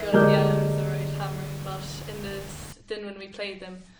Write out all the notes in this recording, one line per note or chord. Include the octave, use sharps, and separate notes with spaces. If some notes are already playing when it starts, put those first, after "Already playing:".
D3 G#3 A#3 G4 A#4 G6